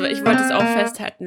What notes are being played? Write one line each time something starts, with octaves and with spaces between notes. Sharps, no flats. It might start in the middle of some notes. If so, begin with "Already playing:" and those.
Already playing: C#4
A#3
C4
A#3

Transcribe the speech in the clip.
ich wollte es auch festhalten.